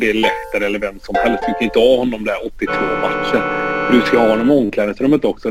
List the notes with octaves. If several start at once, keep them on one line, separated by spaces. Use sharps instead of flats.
A#4 C5 A5
G4 A#4 C5 F5
A4 C5 C#5 F5
D#2 D3 F#3 A4 B4 C#5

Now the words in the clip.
det är Lechter eller vem som helst. Du kan inte ha honom där 82 matcher. För du ska ha honom i omklädningsrummet också.